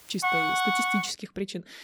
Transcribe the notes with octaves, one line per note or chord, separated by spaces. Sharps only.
F#5 C#6